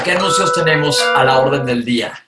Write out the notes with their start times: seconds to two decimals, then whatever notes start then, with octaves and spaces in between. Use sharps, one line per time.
0.20 B4 E6
0.98 A#3 F5 F#6